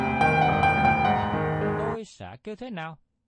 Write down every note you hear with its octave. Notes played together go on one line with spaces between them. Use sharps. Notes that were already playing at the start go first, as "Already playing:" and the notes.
Already playing: E1 D2 C3 G5
D#3 G5
F#5
E1
G5
D2
G5
G#2 F#5
D#3
G#3